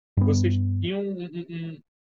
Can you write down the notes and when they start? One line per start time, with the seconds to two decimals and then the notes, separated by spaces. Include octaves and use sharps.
0.17 G2 B3